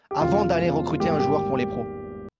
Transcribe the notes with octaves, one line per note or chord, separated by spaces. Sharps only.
G4
E1 E2 C#3 F3 F4
E1 E2 C#3 F3
G#1 G#2 G3 A#3 G4
G4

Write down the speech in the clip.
avant d'aller recruter un joueur pour les pros?